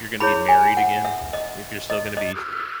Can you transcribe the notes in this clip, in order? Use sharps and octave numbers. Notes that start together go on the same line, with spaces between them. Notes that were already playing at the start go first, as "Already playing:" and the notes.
E4 G#4 C#5 B5
G#5
F#5
E5
D#5
D#5
D#5